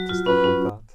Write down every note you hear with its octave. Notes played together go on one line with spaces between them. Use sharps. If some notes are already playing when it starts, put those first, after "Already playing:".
Already playing: F#3 F#4
F4
C#4 B4
C#4